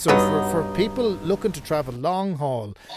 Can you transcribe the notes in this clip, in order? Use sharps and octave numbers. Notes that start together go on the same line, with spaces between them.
G2 B2 F#3 B3 D#4